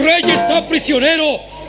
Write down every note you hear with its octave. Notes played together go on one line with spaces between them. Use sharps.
A#2
F2
G2